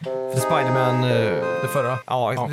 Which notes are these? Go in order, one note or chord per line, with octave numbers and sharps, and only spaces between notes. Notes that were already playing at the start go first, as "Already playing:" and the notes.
C3
D#4 G#4
F2
C5 D#6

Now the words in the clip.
The Spiderman. eh, Det förra. ja, Ja.